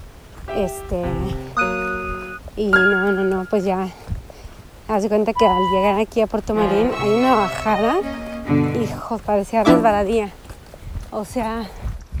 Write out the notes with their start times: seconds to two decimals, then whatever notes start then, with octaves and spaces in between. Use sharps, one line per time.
0.48 G4 E5 G5
1.03 C3
1.57 F#3 A#3 D#6 F#6 D#7
2.73 F6 G#6
5.36 B5
6.55 E3 F3 G#3
6.91 C3 E5 C#6 E6
7.66 D#5
8.01 A#3 C#4 D#5
8.46 G2 B2 D3
9.65 F3 D4 E4 E5 D6